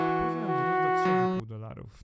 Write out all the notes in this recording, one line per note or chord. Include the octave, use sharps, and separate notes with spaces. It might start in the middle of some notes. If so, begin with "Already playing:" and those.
Already playing: E3 F#4
F#4
F#3